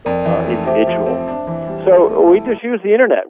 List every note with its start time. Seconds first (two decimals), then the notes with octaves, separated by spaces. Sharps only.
0.05 F2 A#4 D5
0.25 E3
0.47 A3
0.66 G4 C5 E5
0.87 F3
1.06 C4
1.28 D4
1.47 E3
1.67 G3
1.88 A4
2.09 A3
2.29 E4